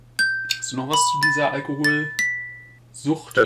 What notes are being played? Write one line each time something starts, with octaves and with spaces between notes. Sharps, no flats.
G6
B5
A6
A6
B6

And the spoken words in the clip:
Du noch was zu dieser Alkoholsucht ja.